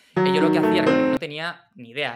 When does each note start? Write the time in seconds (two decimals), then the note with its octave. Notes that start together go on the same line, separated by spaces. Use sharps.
0.16 F#3
0.41 D#3
0.63 A3
0.87 C4